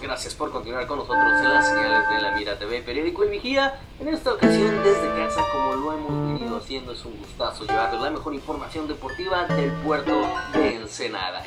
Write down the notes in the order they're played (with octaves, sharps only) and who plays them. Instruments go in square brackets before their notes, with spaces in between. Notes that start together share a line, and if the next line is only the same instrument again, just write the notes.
[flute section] D4 C5 A5 G6
[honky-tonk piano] E3 A3
[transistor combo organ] D5
[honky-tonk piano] A#5
[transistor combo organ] D3
A#3
[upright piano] G4
[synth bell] A6
E3 C#5 D6 A#6
D#4 F#4 B4 C5 F#5
F5 F#5 A5 C#6
C6 F#6 G6
G#3 C#4 D#4 G#4 D#5 A6